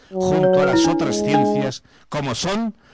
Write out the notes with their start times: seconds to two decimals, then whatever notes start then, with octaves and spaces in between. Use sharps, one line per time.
0.13 F#3
0.43 C#5
0.53 C#5
0.63 B4
0.73 E4
0.84 D4
1.04 G#3
1.34 D4